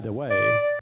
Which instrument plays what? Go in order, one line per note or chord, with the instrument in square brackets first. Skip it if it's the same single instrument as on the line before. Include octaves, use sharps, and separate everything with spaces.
[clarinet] D5